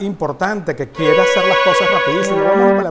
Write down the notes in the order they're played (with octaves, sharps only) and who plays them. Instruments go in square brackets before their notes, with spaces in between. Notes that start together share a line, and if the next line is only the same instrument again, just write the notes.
[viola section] B4 C#5
[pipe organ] G3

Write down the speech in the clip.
importante, que quiere hacer las cosas rapidísimo, vámonos para